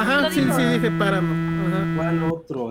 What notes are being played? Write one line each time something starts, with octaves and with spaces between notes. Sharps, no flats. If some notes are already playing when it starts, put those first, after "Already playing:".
Already playing: F#3
D3
E3